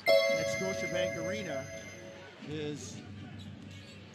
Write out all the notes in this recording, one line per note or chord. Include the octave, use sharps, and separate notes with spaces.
C#5 E5 C7